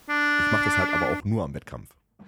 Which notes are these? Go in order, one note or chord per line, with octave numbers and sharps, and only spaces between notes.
D4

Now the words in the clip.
ich mache das halt aber auch nur am Wettkampf.